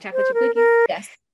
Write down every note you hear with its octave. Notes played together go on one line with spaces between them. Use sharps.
C5
A#4
A#4